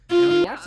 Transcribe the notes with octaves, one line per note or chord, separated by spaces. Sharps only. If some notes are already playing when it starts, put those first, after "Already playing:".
F4